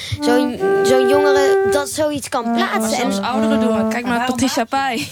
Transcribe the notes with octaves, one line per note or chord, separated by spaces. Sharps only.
D4
G4
A#3
A3
G3
A3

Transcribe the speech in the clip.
zo'n zo'n jongere, dat zoiets kan plaatsen. maar zelfs en, ouderen doen het. Kijk maar Patricia Pai.